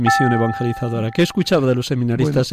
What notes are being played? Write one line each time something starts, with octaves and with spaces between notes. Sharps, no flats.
G5 E6 A6